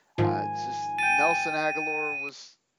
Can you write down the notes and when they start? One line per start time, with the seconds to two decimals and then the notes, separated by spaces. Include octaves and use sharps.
0.18 G#2 D#3 F3 G#5
0.99 G5 A6 D#7